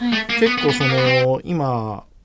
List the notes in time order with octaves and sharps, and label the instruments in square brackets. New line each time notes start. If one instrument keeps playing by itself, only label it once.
[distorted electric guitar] A3
A#3
B3
B3
B3
B3
A#3
B3
C4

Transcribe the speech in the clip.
はい、結構その今